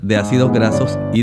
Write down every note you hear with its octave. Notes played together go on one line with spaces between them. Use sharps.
G#2
E3 G#3 B3
C#5
G1 D5